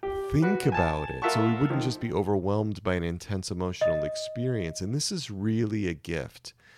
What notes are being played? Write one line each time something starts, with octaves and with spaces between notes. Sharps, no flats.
G4
F#4 B4
G#5 A5
F4 A#4 E5 F#5 A5 C#6
D#3 F3
D#5